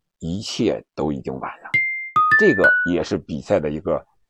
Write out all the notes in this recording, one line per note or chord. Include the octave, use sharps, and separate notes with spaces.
C7
D#6
A6
F#6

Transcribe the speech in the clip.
一切都已经晚了。这个也是比赛的一个。